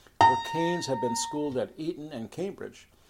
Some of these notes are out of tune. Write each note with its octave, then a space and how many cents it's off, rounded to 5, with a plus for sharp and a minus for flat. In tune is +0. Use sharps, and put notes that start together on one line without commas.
A#5 -25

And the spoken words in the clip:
Where Keynes had been schooled at Eton and Cambridge,